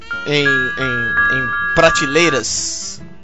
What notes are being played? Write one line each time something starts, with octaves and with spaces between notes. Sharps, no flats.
F6
D6 G#6
F6
D6 G#6
F6
D6
G6